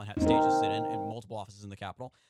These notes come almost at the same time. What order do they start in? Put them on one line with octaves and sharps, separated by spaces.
D#4 C4 A#4